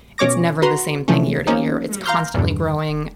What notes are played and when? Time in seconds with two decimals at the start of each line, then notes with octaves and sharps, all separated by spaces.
0.18 B2 C#4 C#5 D6 A#6
0.62 F#4 B4 A#5 C6
1.08 C3 E3 F3 A3 C#4
1.47 F3 A#3 C#4 D#4
2.06 F5 A#5 C6 F6 G6
2.34 E2 G2 B2 D3